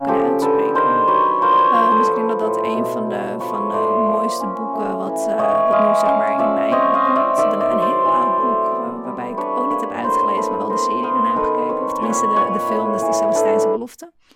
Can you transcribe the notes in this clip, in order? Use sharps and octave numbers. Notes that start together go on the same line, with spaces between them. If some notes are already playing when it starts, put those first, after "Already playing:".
Already playing: C#3
F3 G4 A4
D3 A4 B4
D#3 A#4 C5
F#3 B4 C#5
F3 A#4 C5
D5
B4 C#5
F3 A#4 C5
A4 B4
F3
A2
B2
F#3
F3 B4 C#5
A3 C5 D5
A#3
C#4
A3
E3
E3 C#5 D#5
G#3 D#5 F5
C#4 D#5 F5
F3 D5 E5
C4 C#5 D#5
D#5 F5
C4
D5 E5
D#3 D5 E5
D5 E5
F#3
C5 D5
E3
A3
B3
G3
D4 B4 C#5
A#3 B4 C#5
A2 A#4 C5
A2 A4 B4
B3 A#4 C5
B3 A#4 C5
D#3 A4 B4
C4 B4 C#5
A#2 B4 C#5
A#2 B4 C#5
A2
E3
D4 A4 B4